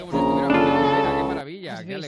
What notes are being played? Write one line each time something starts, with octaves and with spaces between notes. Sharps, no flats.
A#1 C#3 A#5
F#1 D4 F4 A4
C#2